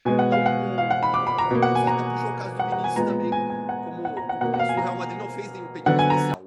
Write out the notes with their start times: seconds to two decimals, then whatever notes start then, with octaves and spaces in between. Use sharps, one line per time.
0.05 B2 G#3 B3 G#5
0.19 F#5
0.32 F5
0.46 F#5
0.78 F5
0.91 F#5
1.03 B5
1.14 D6
1.27 B5
1.38 A#5
1.51 B2 A#3
1.62 F#5
1.75 G#5
1.87 A#5
2.59 F#5
2.72 F#5
2.84 G#5
2.96 A#2 G#3 B3 A#5
3.32 G#5
3.50 G#5
3.69 F#5
4.05 F#5
4.17 A#5
4.29 F#5
4.41 B2 A#3 F#5
4.54 F#5
4.59 F5
4.69 G#5
4.77 A#5
5.86 D3 F#3 B3 F#5
5.99 G#5
6.10 A#5